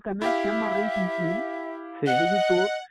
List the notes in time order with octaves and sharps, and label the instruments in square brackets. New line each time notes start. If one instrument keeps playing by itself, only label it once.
[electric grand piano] E4 G4 F5 [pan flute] E5
[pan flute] D#5 [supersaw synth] F#5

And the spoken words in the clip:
canal que se llama Racing Team de YouTube,